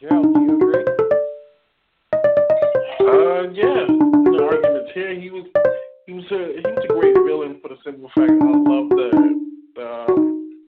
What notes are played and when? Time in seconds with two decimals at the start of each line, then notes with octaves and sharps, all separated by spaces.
0.11 D4
0.23 D#4
0.35 D4
0.49 D#4
0.61 F#4
0.74 C5
0.87 C5
0.99 A4
1.11 D5
2.13 D#5
2.24 D5
2.37 D5
2.50 D#5
2.62 D5
2.75 C5
3.00 G4
3.13 G4
3.63 F#4
3.75 F#4
3.89 D#4
4.01 D4
4.14 D4
4.26 F#4
4.38 A4
4.52 A#4
4.64 D5
5.55 D5
5.65 C5
6.65 C5
6.77 C5
6.90 A4
7.03 G4
7.15 F#4
8.17 D#4
8.29 D#4
8.41 D4
8.54 D4
8.66 D4
8.91 F#4
9.13 D#4
9.17 D4
10.08 F#4
10.17 D#4